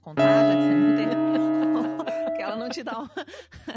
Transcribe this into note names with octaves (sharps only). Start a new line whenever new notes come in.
C#3 D4 E5
D#4
E5